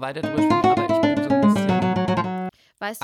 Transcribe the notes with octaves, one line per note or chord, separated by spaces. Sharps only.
D#4
D#4
F4
F#4
F4
E4
D4
D4
C#4
G#3
G3
F#3
F#3
F#3
F#3
F3
F#3